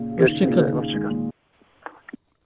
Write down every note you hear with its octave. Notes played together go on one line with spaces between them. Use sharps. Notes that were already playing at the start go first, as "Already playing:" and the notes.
Already playing: A#2 C#3
C#3
D#3
C#3
C#3
A#2
C#3
A#2 D#3
D#3 G#3
A#2 D#3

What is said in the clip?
Hoşçakalın. Hoşçakalın.